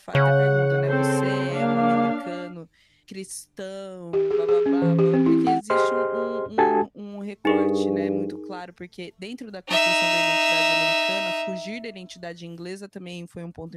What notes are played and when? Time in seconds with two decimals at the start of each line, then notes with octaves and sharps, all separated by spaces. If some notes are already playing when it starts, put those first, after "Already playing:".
0.15 C#3 C#5 F#5
0.87 C4 A4 C5
1.53 A#3 D4 F5
4.13 G4
4.31 G#4
4.49 G#4
4.66 C#4
4.82 E3
4.99 G4
5.14 C4
5.26 E4
5.47 F#5
5.70 G4 G#4 C5 D#5 C6 F6
6.58 D4 F#4 G4 A4 G#5 A5
7.45 G2 D#4 G#4 A#4
9.68 D#4 E5